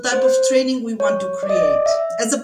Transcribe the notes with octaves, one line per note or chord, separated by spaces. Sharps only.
C5
C#5
D5
D#5
D5
E5